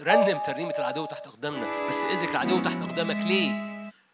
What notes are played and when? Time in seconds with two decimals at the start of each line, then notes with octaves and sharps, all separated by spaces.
0.09 D5 D#5 G#5
1.51 D4 E4 G#4 B4
2.39 F3 G#3 B3 C#4 E4 F#4
2.79 G#3 E5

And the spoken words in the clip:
رنم ترنيمة العدو تحت أقدامنا بس ادرك العدو تحت أقدامك ليه؟